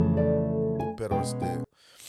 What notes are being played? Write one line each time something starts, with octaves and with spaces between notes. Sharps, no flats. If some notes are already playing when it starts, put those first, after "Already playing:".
Already playing: F2 C#3 E3 A3
D5
G#5
B2 G#3 C#4 G5
G5